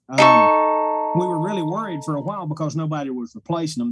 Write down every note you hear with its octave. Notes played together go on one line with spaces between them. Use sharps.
D#4 A4 C#6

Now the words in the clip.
Um, we were really worried for a while because nobody was replacing them.